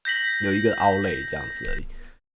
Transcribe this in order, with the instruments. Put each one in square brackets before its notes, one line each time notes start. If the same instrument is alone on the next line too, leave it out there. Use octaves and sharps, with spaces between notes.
[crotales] G6 A#6 B6 F#7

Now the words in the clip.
有一个 o u l e 这样子而已，